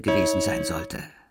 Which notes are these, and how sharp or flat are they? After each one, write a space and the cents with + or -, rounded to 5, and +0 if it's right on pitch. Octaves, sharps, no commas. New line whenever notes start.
E4 -45 C#5 +0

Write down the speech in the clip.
gewesen sein sollte.